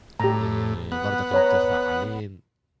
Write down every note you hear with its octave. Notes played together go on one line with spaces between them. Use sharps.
A2 G4 A#5
B3 F#5
B4 C#5 A#5